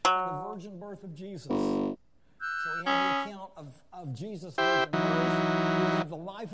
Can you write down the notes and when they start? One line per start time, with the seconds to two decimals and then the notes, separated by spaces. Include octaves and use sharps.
0.05 F#3
1.50 G1
2.40 E6 F#6 G6
2.87 C#4 B5 D#6 E6
4.58 E4 G4 C5 G5
4.93 E3 F#3 D#4